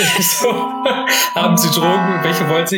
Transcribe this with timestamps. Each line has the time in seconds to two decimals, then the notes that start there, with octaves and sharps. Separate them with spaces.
0.07 B5
0.40 A#3 C4 G#4 F#5
1.39 G3 A3 A#3
1.81 C4 F#4 E5 G#5
2.16 D#3